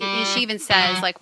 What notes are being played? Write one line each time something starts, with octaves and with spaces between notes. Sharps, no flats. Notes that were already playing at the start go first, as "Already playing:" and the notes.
Already playing: G3
F#3
G3
F#3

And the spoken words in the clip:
and she even says like